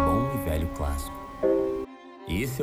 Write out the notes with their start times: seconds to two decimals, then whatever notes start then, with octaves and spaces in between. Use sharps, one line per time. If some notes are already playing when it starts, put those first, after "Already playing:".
Already playing: C#4 A#5
1.43 E4 G4 C5 D#5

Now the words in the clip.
bom e velho clássico. Esse